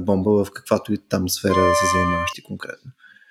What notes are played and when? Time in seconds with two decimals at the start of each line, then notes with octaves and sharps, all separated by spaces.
1.50 D5 C6